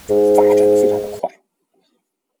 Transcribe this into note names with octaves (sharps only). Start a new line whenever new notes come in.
G#2